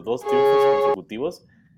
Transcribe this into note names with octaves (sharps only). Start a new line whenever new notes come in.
G#4 C#5